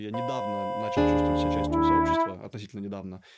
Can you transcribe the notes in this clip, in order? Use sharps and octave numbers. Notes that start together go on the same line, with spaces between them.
C5 F5 B5
D#2 D4 G#4
E4